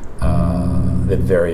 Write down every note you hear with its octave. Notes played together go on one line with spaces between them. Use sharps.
B1 F2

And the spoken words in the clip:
uh, they're very